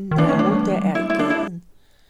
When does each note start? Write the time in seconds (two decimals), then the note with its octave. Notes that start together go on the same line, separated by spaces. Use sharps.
0.11 D#3
0.18 E3 D4
0.29 C#4
0.34 A3
0.39 D4
0.49 G3
0.64 F#3
0.79 G3
0.95 E4
1.10 E4
1.19 D4
1.30 E4